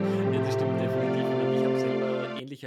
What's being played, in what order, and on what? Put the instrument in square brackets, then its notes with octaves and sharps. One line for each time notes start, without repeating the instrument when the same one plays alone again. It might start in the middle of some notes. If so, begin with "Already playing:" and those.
Already playing: [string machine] A2 F3 A3 C4 G4 [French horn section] G3
[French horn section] C3
[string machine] A3 F4 D5 F5